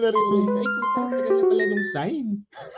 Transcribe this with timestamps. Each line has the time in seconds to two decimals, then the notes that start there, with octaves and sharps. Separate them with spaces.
0.15 C6
0.31 G#3
0.48 B4
0.66 F6
0.82 C6
0.97 B3
1.12 C5
1.30 G4
1.43 F#4
1.59 A#6
1.77 A6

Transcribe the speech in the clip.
na-realize, ay puta, ang tagal na pala nung sign.